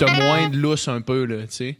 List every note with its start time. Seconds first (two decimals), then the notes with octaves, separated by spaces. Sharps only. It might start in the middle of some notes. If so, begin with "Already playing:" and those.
0.08 F4
0.14 F#4
0.20 G#4